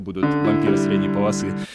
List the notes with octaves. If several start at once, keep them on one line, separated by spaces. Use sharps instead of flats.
D3
E4
G3